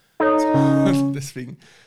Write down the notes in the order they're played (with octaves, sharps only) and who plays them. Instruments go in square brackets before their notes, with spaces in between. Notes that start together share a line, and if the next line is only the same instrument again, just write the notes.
[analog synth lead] D#4 [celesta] A4 C#5
[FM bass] C#3 [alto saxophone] C#4